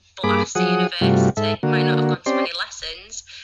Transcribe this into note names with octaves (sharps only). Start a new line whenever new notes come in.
G2 A#3 G#4 B5 D6
F3 F#3 G#4 F#5 D#6
G2 C3 G3 A3 F4 F#4
G#2 A4 E5
D3 A#3 F#4
C4 C#4 G4 D5 C6